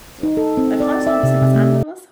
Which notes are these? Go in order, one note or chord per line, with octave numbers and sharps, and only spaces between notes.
D#4
A4
C4
D5
E5
C3
C3
A3